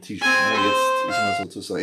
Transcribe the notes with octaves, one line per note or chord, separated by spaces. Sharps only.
C4 G#5
C5
F5